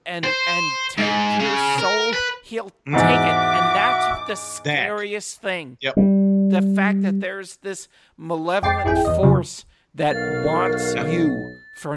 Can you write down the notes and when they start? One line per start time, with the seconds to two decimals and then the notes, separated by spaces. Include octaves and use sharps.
0.24 C5
0.98 G#2
1.40 C#3
1.78 A#4
2.13 B4
2.93 E2 G#2 F#4 E5 D6
5.97 G3
8.63 F2 G5 D6 A6 C7
8.84 G#1 F2 E4 G#4 G5
9.05 E2 D#5
9.22 F2 C#3 F3 F#3
10.11 B1 F#4 A#4 F5 A6